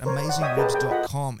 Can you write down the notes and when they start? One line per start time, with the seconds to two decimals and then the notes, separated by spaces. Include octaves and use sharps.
0.06 A#4 C5 C#5
0.25 D5 F#5
0.41 C#5 D#5 E5 G5 D#6
0.57 G4 G#4 A#4 B4 G5 A5
0.74 A4 G5
0.91 F4 D#5 F#5 B5